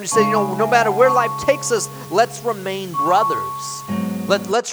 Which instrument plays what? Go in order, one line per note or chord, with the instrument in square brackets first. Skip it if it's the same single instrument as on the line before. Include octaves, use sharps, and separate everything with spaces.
[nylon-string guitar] C#3 G#3 D#4 [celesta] A5 C#6
[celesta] C#6
G#5 B5
E5 G#5
F#5 A5
A5 C#6
C#6
B5
A5 C#6
[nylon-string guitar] G#2 F#3 B3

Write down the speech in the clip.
we said, you know, no matter where life takes us, let's remain brothers. Let, let's